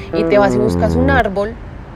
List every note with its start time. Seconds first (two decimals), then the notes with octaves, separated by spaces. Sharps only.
0.13 E3
0.32 C3
0.50 B2
0.68 F2
0.86 E2